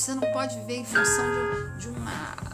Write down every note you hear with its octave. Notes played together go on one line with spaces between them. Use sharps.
D#5
G#4 A5 A#5 F6 G6 G#6